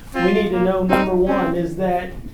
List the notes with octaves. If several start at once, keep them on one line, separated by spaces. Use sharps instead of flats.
C4 F4
A#3
C4 D#4
C4 C#4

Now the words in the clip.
we need to know number 1 is that